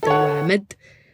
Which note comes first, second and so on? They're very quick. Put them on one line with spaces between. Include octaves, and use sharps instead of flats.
A4 C#5 F#5